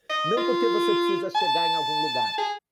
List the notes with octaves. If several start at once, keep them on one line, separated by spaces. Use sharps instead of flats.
D#5
F4
A5
G#4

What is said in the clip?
não porque você precisa chegar em algum lugar,